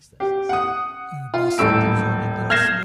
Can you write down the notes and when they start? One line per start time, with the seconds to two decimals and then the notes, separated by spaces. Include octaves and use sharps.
0.20 G4
0.49 F#5 D#6
1.34 F4
1.58 D#1 A2 E6 D7
2.50 F6 G6 G#6 A#6 C7 E7